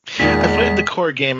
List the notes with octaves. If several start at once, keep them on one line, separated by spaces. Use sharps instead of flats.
E2 A#2 D#3 G#3 B6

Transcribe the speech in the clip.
I played the core game.